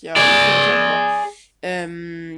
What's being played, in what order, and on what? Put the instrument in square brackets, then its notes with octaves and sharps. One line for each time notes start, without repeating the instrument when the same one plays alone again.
[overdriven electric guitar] G#4 D5